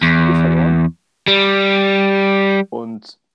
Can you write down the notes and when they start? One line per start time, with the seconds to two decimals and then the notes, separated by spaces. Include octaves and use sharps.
0.02 E2
1.28 G3